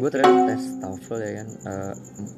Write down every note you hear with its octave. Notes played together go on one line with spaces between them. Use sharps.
C4 F#4 F#5